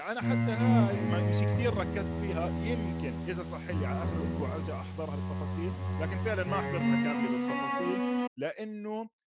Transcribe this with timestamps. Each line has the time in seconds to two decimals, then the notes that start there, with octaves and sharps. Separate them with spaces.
0.21 A#2
0.56 A#2
0.91 G#2
1.60 E2
3.68 F#2
4.03 E2
4.37 F#2
5.06 F#2
5.76 F#2
6.46 C#3
6.80 A#3
7.14 B3
7.48 C#4
7.83 B3